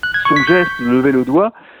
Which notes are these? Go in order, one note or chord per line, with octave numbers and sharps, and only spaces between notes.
F#6
G#6
C#6
B6
G6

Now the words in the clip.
son geste de lever le doigt,